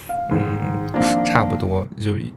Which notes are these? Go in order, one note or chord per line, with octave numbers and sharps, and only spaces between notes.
F5
G#2 D#3
D#3 F3 A#3 C4 D4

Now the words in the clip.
嗯，差不多，就